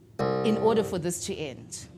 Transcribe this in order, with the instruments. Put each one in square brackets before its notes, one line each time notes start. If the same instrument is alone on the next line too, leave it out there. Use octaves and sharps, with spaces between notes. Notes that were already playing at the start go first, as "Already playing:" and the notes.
[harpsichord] C2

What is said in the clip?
in order for this to end.